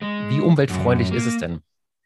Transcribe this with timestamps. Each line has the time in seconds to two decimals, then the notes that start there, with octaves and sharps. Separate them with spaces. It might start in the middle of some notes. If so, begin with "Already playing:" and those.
0.02 G#3
0.70 F#2
1.11 A#3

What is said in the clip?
wie umweltfreundlich ist es denn?